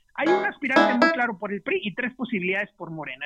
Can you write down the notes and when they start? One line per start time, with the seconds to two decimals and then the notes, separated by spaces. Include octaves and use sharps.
0.26 E3 G#3 C#4
0.76 G#3 B3 D4 E4
1.02 E4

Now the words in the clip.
hay un aspirante muy claro por el PRI y tres posibilidades por Morena.